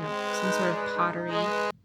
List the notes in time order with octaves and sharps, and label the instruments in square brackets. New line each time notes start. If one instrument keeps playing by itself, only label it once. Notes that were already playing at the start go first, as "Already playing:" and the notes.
Already playing: [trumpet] G#3
[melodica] C4
B4
D#4
D5
B4
D#4
D#4
[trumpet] G#3 [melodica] D#5
[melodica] B4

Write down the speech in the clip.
know, some sort of pottery